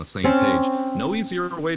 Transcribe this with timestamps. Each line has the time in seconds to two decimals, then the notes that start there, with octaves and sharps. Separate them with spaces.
0.24 C4 C#4 A5